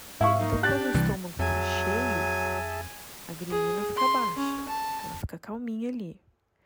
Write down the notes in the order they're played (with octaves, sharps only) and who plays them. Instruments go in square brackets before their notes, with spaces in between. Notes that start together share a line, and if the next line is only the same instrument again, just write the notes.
[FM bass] G#2 [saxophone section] C3 E4 [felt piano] E5 F5 C#6
[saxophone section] A#3 D#4
[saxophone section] D4 G4 [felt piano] F#6 A6
[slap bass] C2 C3 G3 [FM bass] E3
[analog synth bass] F2 [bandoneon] F#3 [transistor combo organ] G#4 E5 A5 [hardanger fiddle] G#5
[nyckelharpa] G#4
C6
C#4
A5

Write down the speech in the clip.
Então, quando o estômago está cheio, a grelina fica baixa, ela fica calminha ali.